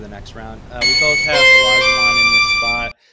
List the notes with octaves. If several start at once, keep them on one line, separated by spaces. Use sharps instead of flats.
C#7
C5 C6
D6